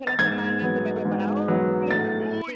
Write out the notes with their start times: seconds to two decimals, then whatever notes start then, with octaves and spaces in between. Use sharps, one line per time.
0.07 A6
0.19 G#2 G#6
0.62 F#3 B3
1.05 G#2
1.48 F#3 B3
1.91 A2 A6